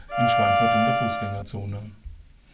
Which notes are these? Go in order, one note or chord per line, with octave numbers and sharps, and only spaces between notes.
D5 F5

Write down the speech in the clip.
in Schweinfurt in der Fußgängerzone.